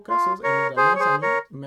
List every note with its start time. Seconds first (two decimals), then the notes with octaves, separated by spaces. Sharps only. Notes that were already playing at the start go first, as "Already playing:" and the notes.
0.09 F4
0.43 A#4 C#5
0.77 G#4 C5
0.96 C#5
1.00 G#4 C5
1.22 A#4 C#5